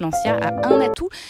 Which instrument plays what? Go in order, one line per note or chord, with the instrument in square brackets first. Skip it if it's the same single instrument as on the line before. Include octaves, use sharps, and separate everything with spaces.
[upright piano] F5
A2 B4 D5
F5
A2 D5
A4 C#5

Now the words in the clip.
Lancia a un atout,